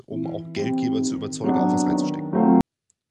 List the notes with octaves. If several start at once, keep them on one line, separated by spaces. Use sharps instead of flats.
E3
G3 C4
D#3
F#3 B3 D4
D#3
F#3 A3 C4 F4